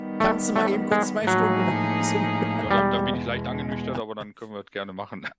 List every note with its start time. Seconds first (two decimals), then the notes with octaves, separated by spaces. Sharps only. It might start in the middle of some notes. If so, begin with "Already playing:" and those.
Already playing: D#3 G3 B3
0.20 A3
0.56 A3
0.92 G#3
1.27 A2 F3 F#3 A#3 D#4 G#4
2.71 E2 B2 G3 G#3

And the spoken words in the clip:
Tankst du mal Ja. eben kurz zwei Stunden und dann kommst du wieder. Ja, da, da bin ich leicht angenüchtert, aber dann können wir das gerne machen.